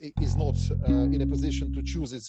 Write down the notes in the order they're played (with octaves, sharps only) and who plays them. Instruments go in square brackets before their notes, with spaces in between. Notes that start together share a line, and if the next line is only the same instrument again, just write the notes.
[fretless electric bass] F1
C2 G#3 C#4